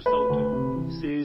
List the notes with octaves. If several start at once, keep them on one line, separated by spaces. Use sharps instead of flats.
A3 B4
D2
C3
E3